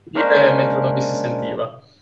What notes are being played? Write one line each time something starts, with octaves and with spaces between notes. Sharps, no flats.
G#3 A#3 C#4 D4 A#4 C5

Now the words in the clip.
cioè, mentre non mi si sentiva.